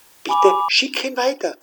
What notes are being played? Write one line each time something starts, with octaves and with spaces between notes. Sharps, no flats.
G#5 B5 D6